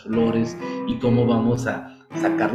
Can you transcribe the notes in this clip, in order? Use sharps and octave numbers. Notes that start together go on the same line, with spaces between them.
F2 A#2 D#3 F3 D#4
C2 C3 B4
C3 G#4
A2 D3 E3 E4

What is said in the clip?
flores y cómo vamos a sacar